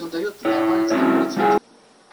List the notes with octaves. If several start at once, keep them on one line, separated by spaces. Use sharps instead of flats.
E4 C#5
F#3 C4 C#4 E4 C#5
G3 E4 F4 G#4